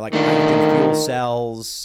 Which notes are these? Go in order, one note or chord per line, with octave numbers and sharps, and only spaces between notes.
D#3 A3 D4 F4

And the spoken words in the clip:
like hydrogen fuel cells